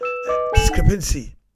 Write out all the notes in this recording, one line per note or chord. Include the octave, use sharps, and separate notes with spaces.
B4 E6 E7
B4 D#5 D6
A4 G#5 G6 C#7 E7 F#7
D#4 F#5 B6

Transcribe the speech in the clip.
uh, discrepancy